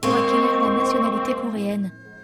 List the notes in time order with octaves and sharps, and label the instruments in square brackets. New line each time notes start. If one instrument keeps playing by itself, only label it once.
[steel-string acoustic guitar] G#3 A#3 [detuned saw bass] C4 [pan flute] C#6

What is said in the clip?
pour acquérir la nationalité coréenne?